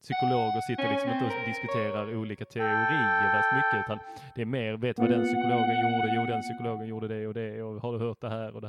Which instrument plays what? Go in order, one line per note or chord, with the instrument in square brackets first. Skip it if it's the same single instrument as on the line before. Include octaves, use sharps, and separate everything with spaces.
[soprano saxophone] F#5
C#4
C4
A#4
C#5
[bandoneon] A4 G5
[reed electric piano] A#3 B3 F4 [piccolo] F#5